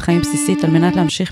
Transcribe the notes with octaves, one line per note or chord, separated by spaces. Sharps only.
D4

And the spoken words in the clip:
חיים בסיסית על מנת להמשיך